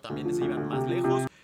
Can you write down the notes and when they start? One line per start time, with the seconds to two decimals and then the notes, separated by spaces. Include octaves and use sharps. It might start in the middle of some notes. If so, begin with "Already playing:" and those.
0.09 D2
0.25 F3
0.41 D2
0.57 D2
0.73 C3
0.89 F3
1.04 C3